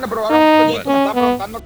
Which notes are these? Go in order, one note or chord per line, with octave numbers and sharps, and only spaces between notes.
D#4
C#4
B3